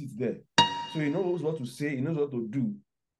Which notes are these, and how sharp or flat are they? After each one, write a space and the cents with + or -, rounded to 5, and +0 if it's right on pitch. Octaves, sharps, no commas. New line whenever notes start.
A#5 +25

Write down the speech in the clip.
it there. So he knows what to say, he knows what to do